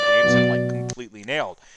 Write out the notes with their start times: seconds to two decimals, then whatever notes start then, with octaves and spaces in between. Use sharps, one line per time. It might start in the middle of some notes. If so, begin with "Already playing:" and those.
Already playing: D5
0.21 B2 F#3 B3